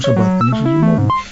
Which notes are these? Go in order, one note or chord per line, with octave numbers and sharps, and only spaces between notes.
C#5
F#3
E6
A3
E4
A3
G#2
C6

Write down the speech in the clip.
шаббат, конечно же, можно.